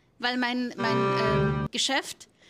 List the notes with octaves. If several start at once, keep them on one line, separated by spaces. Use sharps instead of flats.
C3 G3 C4
D2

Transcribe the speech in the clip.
weil mein, mein ähm, Geschäft